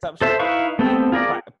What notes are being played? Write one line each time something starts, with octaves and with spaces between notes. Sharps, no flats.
A4 C5 E5
D#4 E4 B4 F5 C#6
A3 B3 C4 G4 A4
F4 G#4 A#4 D5